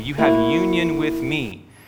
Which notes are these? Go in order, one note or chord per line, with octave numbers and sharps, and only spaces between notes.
A#3 E4 F#4